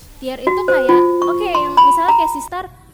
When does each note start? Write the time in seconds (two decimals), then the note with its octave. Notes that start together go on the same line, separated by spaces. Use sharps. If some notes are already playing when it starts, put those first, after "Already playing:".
0.47 F#4
0.68 C5
0.89 F4
1.22 C#6
1.55 C6
1.77 B5
2.08 A#5